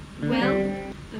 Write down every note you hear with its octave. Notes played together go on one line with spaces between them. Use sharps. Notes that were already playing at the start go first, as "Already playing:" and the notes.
D3
C4
G3